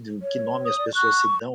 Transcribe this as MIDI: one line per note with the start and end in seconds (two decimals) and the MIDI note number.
0.22 0.77 73
0.65 0.85 87
0.78 0.95 74
0.95 1.36 85
0.95 1.22 90